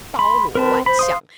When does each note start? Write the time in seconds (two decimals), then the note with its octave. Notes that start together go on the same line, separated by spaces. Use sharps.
0.19 B5 C6
0.55 C4 A#4 B4 A5
0.86 C5 B5
0.99 F5 C6 D#6